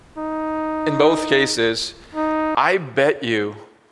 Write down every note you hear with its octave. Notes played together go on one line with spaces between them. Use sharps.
D#4
D#4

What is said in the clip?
In both cases, I bet you